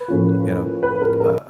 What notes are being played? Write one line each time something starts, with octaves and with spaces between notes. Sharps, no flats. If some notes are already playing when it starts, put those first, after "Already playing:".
Already playing: B4
A2 F3 A#3 C#4 F4
B4
A#4
A#4